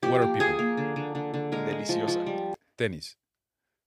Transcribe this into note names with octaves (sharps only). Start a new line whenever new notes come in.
F3 G4
A#3
F3 G#4
A#3
D3
D3
D3
D3
G#3 A#4
G#3
F3
F3
G3